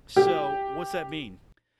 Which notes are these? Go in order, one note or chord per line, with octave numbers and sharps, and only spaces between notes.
G4